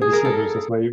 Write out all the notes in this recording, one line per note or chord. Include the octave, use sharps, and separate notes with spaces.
G#4
A#4
A4